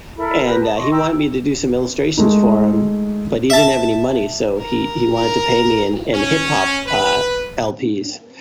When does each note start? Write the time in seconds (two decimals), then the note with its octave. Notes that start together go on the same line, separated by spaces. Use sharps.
0.17 E4 A4 A#4 B5
0.43 G4 A#4 B4
0.61 D#5 A5
0.76 D#5 C6 C#6
0.90 G5 A#5 E6
2.17 G#3 A3 D#4
3.50 E5 A5
4.58 A#4
5.14 A#4
6.12 C#4
6.85 B4